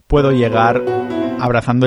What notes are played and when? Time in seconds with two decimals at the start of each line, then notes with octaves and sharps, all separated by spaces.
0.16 B2 C5
0.52 F#3 B4
0.87 B2 F#4
1.10 E4
1.22 C4